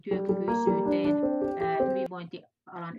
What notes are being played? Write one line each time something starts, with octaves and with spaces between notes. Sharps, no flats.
G3
G3
A#3
G3
D4
D4
C4
G4
G4
C4